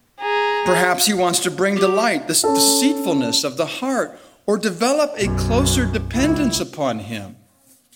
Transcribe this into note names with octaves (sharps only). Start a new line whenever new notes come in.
G#4 A#5
G4
C#4 A4
B1 F#2
C#2 E4